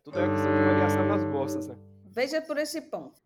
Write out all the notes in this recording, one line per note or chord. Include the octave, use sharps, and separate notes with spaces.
G2 D3 D#4 G4 C#5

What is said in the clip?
Tudo é uma questão de variação nas bolsas, né? Veja por esse ponto.